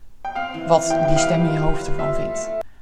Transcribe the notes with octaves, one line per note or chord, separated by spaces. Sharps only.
G5
C4 F5
E3
E3
G4 G5
B4 G5
F5
G3
F4
B4
G3
F4 E5
A4
A3